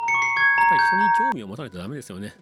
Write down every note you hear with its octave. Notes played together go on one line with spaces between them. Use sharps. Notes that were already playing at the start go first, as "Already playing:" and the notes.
Already playing: A#5
C#7
C#6
C7
C#6 G#6
A#5
G6
A#5